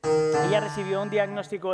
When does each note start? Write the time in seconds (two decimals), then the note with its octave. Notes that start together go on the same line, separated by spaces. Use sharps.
0.04 D#3
0.34 D3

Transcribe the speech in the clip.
ella recibió un diagnóstico